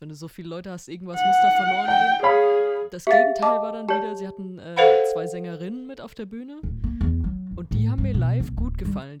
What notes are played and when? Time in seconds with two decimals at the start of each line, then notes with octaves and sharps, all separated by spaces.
1.15 F#5
1.88 F#5 G5
2.23 G#4 C#5 F5 B5
3.07 G4 G#4 E5 F5 A6
3.42 D#5 A5 D6
3.89 G4 C#5 A5
4.77 A4 B4 C5 F5 F#5 B5
6.63 D1
6.84 A#3
7.01 E2
7.24 F#3
7.51 F2
7.71 A2
7.98 G2
8.14 B2
8.40 B1
8.57 D1
8.85 G3